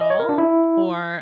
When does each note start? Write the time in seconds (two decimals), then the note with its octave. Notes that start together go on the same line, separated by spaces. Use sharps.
0.01 D#5
0.10 C#5
0.20 A#4
0.29 D4
0.38 E4